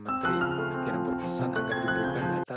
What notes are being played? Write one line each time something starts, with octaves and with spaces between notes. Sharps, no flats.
C4 E6
F3 F#6
C#3 F6
A3
C4
F3
C4
F3
C3
A3 F#6
C4 G#6
F3 F#6
C#3 G6
F3